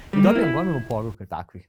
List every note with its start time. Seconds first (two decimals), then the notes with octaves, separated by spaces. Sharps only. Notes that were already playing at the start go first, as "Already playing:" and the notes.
0.13 G3
0.24 A#3
0.35 E4